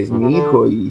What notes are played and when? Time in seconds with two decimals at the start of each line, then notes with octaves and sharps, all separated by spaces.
0.08 G2
0.18 C3
0.29 D3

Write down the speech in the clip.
es mi hijo y